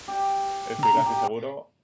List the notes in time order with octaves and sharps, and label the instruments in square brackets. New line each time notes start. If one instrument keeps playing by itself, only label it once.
[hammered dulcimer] G4
[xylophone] A#5
[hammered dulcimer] G4